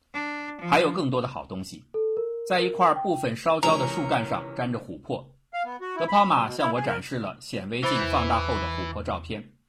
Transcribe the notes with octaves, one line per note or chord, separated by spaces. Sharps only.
D4
F3
A4
A#4
A#4
G5
C#2 C3 E3 C#4 A#4 A#5
F5
B3
F#4
E4
B5
F#3
B2
E4
G#4
A#4
E3 C5 B5 A6
E2 G6